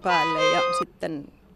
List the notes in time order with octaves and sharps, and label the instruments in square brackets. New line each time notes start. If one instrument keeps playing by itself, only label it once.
[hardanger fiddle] B4 [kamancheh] D#6
[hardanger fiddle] C5